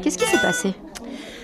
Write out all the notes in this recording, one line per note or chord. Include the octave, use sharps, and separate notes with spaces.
A4
G4
B4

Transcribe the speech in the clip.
Qu'est-ce qui s'est passé?